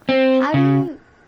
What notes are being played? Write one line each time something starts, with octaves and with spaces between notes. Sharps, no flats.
C4
C#3